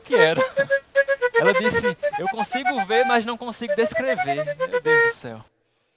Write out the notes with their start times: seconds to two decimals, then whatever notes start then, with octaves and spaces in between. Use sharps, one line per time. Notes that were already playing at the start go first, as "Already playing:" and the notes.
0.12 B4
0.17 A#4
0.37 C5
0.56 C#5
0.70 C#5
0.95 C#5
1.08 C#5
1.21 B4
1.34 A#4
1.44 B4
1.54 C5
1.63 B4
1.73 A#4
1.83 B4
2.03 D5
2.12 G#5
2.25 G5
2.38 G#5
2.52 F#5
2.64 F#5
2.77 G5
2.90 G5
3.68 D5
3.81 D#5
3.94 E5
4.07 E5
4.17 F#5
4.27 F5
4.37 D#5
4.46 D5
4.59 C5
4.72 B4
4.85 A#4